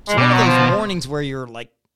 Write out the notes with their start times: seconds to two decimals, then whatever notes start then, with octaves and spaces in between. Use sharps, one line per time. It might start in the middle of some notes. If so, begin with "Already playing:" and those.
0.08 G#3
0.18 B2 G3
0.34 F#3
0.46 F3
0.68 F3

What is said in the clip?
It's one of those mornings where you're like,